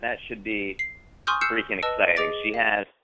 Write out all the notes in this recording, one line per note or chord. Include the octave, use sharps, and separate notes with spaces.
C7
G#5 C6 C#6 D#6 F6 G6
E6 F6 G6 C7 C#7 E7
B4 D#5 A5 E6
G#4 D#5 D6 A6 D7
F5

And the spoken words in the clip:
That should be freaking exciting. She has